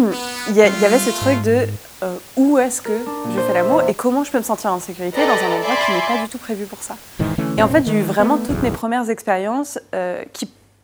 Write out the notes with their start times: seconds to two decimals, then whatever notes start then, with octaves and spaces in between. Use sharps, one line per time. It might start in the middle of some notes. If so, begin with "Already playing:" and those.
0.12 B3
0.64 G3 A3 F4
1.22 G#2
2.85 A#4
3.06 D4
3.24 A#2
3.37 C5
3.57 E5
3.71 E2
5.13 A4 B4 D5 D#5 G5 A#5
5.62 D5 E5 G#5 B5 C6
7.19 E1 G#2 D#3 E3
7.38 D3 E3 A3 C#4
7.57 F1 A#2 C4 C#4
7.87 D#3 G#3
8.20 A3 B3
8.49 F#1 B1 E2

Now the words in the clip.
il y, avait ce truc de euh, où est-ce que je fais l'amour et comment je peux me sentir en sécurité dans un endroit qui n'est pas du tout prévu pour ça. Et en fait, j'ai eu vraiment toutes mes premières expériences euh, qui,